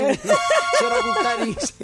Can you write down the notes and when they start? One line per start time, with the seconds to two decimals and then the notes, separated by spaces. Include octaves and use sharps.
0.29 F5 C#6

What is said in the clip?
nessuno. Signora Cuccarini,